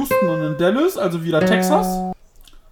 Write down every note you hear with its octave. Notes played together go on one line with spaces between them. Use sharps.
C5
F#3